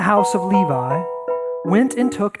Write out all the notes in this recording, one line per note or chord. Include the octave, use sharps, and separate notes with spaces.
B4 F#5 A#5 C#6
B4 F#5 A#5 C#6
B4 E5 G5 B5
B4 E5 G5 B5
D4 F#4 A#4
D4 F#4 A#4